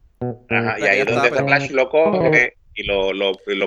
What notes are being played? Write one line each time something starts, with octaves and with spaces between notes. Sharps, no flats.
B2
A#2
B2
C#3
G#3
F#3
E3
D#3